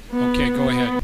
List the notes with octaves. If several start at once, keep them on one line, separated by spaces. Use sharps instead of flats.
B3
B3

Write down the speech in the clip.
okay, go ahead.